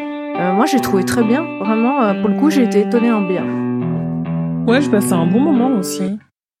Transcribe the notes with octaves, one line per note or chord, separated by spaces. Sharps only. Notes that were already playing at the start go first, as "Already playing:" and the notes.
Already playing: D4
G4
B2
D4
D4
G3
G3
D4
B2
E2
E2
B2
G3
D3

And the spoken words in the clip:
euh, moi j'ai trouvé très bien. Vraiment, euh, pour le coup, j'ai été étonnée en bien. Ouais, j'ai passé un bon moment aussi.